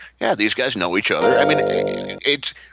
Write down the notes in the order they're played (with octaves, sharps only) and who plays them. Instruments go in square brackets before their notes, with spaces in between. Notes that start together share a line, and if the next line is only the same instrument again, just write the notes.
[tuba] G1 [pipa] A#4 F5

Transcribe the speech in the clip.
yeah, these guys know each other? I mean, it's